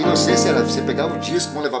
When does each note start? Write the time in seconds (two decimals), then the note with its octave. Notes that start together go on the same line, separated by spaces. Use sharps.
0.03 G2 D#3 G#3 C4 D4 F4
0.29 A#3
0.56 A#3